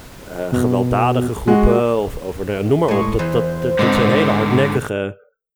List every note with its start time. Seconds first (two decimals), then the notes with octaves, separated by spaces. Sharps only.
0.52 B2
1.48 G#3 F#4
2.88 A2 G#3 C#6
3.19 E2 E3 C5
3.79 G#2 D3 G#3 B3 C4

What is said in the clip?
uh, gewelddadige groepen of over, noem maar op. Dat, dat, dat, dat, zijn hele hardnekkige